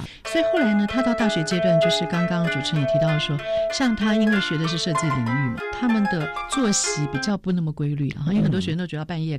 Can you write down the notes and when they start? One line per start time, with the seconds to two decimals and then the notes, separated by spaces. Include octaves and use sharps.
0.25 A3 D5
0.56 D4 G#4
0.88 A3 E5
1.19 D4 G#4
1.51 A3
1.82 D4 G#4
2.13 A3 E5
2.44 D4 G#4 D5
2.76 A3
3.07 D4 F4
3.39 A3
3.70 D4 F4
4.01 A3
4.27 G#5
4.32 D4 F4 F5
4.64 A3 D6
4.95 D4 F4 C6
5.03 B5
5.10 C6
5.26 C4 B5
5.58 F4 G#4
5.89 C4 A5
6.05 G#5
6.20 F4 G#4 F5
6.36 D6
6.52 C4 D6
6.84 F4 G#4
7.14 C4